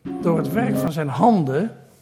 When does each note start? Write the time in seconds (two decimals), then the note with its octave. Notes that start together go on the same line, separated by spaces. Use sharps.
0.05 F#3 C#4 F4 F#4
0.19 G#3 C4
0.37 A3
0.55 C#3 G3 G#3 C4
0.73 A3 C4 D5 D#5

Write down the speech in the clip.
door het werk van zijn handen,